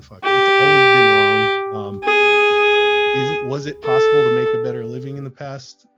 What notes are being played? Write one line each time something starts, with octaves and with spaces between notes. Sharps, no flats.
G4
G#4
A4